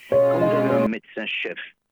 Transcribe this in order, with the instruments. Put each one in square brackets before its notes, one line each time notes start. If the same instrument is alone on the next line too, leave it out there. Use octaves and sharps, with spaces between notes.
[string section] B2 G#3 C#4 F4 [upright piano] C#5
[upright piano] D#5
C#5